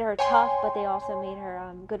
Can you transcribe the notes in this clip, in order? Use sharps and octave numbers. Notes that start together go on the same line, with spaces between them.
C#5 G5 G#5 C6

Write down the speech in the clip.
her tough, but they also made her um, good